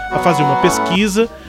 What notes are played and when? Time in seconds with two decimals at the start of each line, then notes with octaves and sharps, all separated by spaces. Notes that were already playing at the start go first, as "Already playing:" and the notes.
Already playing: F#5
0.11 F#3 B3 F#4
0.61 A3 C#4 E4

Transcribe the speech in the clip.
a fazer uma pesquisa